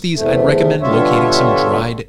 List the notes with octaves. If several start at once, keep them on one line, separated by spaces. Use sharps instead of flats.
E2 C3 A3
B2 D3 G3 F4 C#5 E5